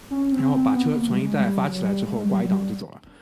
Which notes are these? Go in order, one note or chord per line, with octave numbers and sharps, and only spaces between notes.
C#4
C4
C4
B3
A#3
G3
G#3
G#3
G3
F#3
G3
G#3
G3
F#3
G3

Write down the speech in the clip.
然后把车重新再发起来之后挂一档就走了。